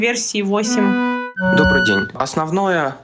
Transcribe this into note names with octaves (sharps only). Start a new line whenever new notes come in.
B3 B4
F#3 F#6